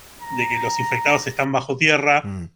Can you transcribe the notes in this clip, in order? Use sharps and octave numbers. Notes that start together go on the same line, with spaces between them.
A#5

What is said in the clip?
de que los infectados están bajo tierra, mm.